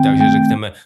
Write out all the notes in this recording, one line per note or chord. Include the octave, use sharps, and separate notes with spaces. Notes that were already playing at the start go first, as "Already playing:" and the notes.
Already playing: D#3 C4 G5
A3 G5